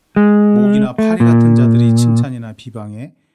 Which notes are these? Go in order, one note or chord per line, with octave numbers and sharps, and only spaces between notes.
G#3
A3
A#2